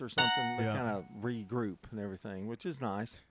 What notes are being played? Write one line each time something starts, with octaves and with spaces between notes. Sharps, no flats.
F#5 A#5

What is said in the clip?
or something? They Yeah. kind of regroup and everything, which is nice.